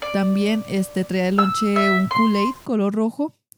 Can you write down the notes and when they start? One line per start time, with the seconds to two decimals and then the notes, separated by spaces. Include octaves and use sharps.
0.02 D5
1.39 E6
1.76 E5
2.11 C6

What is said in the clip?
También este, traía el lonche un Kool-Aid color rojo